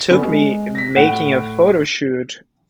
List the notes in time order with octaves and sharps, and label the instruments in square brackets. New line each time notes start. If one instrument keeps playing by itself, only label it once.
[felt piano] D3 A3 B3 C#4
G#3
A#6 B6
A2 F#5 F#6 D7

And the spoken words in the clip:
took me making a photo shoot